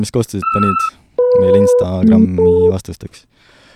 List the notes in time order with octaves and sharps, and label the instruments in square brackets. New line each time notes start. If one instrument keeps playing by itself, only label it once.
[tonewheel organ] E6
B4
A3
A4